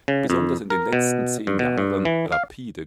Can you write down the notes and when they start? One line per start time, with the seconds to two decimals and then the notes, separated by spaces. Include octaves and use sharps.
0.08 C#3
0.30 F2
0.70 A#4
0.93 B2
1.47 G2
1.59 B2
1.78 G2
2.05 E3
2.32 F5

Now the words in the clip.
besonders in den letzten zehn Jahren rapide